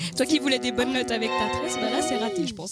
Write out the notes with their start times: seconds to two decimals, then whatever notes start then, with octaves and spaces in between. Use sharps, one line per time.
0.13 B2
1.22 C5 A5 A#6
1.62 D#5 F#5